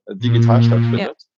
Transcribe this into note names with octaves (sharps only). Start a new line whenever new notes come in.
A#2
A#2